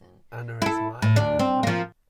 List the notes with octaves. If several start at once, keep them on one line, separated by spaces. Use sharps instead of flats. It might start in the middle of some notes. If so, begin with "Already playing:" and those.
E4 A4
A2
D2 D4
C4
F3 A#3